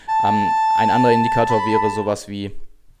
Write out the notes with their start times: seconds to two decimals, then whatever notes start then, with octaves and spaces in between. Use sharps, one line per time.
0.08 A5
1.50 B5
1.68 A5